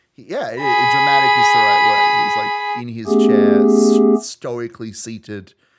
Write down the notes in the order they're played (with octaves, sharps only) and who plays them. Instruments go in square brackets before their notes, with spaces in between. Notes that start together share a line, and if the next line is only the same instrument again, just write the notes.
[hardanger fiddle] G#4 B5
[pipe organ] A3 B3 C#4 G4 G#4